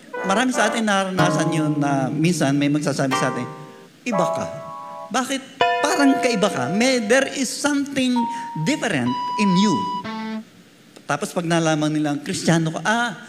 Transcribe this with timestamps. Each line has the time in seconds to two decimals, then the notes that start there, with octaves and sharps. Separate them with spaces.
0.14 B1 A2 B4
0.54 F2 A2 D4
1.19 D3 D#3 G#3 C#4
3.11 G4 A#4 C5
4.12 D5 E5 G#5 B5 C#6
5.61 B4 F5 A6 D#7
8.16 A#5
9.07 B5
10.05 A3